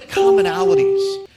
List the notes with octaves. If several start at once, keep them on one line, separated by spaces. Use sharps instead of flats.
G4